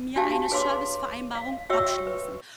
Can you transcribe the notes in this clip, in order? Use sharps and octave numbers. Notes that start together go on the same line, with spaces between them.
D4 F#4 G4 E5 F5 A5
G#4 B4 C#5 F5 C6 D6
F5
F#4 C#5 E5 G5 C#6 E6
B4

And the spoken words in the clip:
mir eine Servicevereinbarung abschließen.